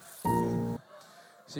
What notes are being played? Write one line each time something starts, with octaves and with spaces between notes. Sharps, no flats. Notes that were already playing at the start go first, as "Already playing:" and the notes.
A#1 A#2 F3 A#5